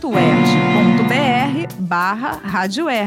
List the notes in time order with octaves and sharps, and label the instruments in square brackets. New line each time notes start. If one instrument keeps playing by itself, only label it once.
[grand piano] B2 D3 D4 [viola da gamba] F#3 F4 [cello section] A#3 B3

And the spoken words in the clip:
barra